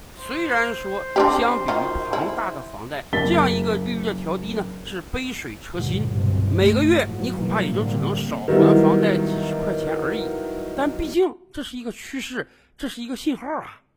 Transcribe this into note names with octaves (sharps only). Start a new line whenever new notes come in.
C5
C4 D4 G4
D#3 F#3 F4
E4
F#1 A#3 A6 B6 G7
C#2 G2 A#2 D3 F#3
G1 C2 B2 C4
A3
A1 A2 F3 F#3
B2 E3 F#3 G3 A#3
A2 D3 G3 A#3 C4
D#3 F#3 G3 B3 E4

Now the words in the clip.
虽然说相比于庞大的房贷，这样一个利率的调低呢是杯水车薪，每个月你恐怕也就只能少还房贷几十块钱而已。但毕竟这是一个趋势，这是一个信号啊！